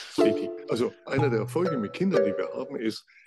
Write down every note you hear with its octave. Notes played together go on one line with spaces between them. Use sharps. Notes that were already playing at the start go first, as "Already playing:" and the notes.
D4 F4 G#4 A4 E5
B2 G#5
B4 C#5 E6
G4 A#4 B4 C#5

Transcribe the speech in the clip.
Richtig. Also einer der Erfolge mit Kindern, die wir haben, ist,